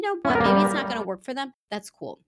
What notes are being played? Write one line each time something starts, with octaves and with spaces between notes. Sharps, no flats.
C#4
B3
A#4
A#3
G3